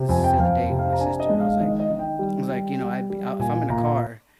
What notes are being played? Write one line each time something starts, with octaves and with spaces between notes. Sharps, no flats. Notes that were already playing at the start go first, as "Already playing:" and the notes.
Already playing: C3
F2 G#5
G5
F2 F5
C3
F5
A#5
D4 G#5
D#5
G#3
F5
D#3 D#5
D#5
D#3
G5
G3
G3
G3
G3
A#2 G#5
A#2 A#5